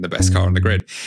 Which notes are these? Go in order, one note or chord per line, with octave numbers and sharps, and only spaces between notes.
F#2